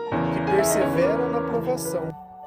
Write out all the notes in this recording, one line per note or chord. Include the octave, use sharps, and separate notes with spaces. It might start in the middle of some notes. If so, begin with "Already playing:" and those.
Already playing: A#4 A#5
E2 C#3 E3
G#4 G#5
E4 E5
D#4 D#5
E2 C#3 E3 C#4 C#5
B4
A#4
B4
A#4
F#2 C#3 E3
B4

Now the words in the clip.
que persevera na provação,